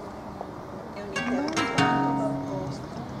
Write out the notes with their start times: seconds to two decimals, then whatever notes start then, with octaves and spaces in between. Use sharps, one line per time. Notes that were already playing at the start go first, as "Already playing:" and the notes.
1.16 G4 C#5
1.56 A#3 C4 E4
1.78 C#3 F#3 D#4 F#4